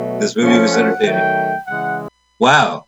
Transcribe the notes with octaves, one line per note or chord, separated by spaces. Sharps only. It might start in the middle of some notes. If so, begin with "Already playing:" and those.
Already playing: B2 F#3 A3
F3 A3 C#4
F#5
D#3 F#3 A3 G5
C#3 E3 G#3 F#5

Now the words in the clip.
This movie was entertaining. Wow.